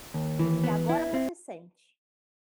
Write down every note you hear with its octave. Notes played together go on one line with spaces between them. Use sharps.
D#2
E3
B3
E4
C4